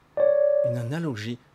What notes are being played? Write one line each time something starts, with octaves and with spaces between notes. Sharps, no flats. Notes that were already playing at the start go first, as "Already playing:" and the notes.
C#5 D5